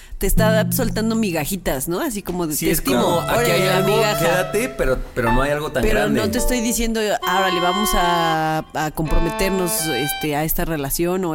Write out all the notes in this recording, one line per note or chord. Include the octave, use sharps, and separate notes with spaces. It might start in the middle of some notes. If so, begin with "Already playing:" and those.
B2 F3
D3 E5
A5
A3 D5
G1 A#4 D5 A5
F#4 C6
A3
G5